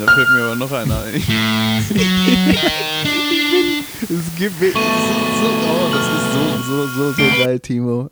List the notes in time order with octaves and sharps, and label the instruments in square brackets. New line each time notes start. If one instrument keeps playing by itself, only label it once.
[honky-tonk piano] F6
[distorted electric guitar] A2
F#3
A#4 D#5
D4
[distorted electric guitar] B2 A3 [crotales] C#6 D#7
[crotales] F6 F#7
[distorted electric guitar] D2 [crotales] C7 D7 G7
[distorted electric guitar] B4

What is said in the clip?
Da fällt mir aber noch einer ein. ich bin, es gibt, das ist so, oh, das ist so, so, so, so geil, Timo.